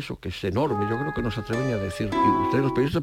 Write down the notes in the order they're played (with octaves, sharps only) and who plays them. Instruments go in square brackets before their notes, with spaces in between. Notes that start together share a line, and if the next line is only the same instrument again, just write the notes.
[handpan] G#4
[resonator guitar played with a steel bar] D5
[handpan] C4 F#4 [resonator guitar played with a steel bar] E4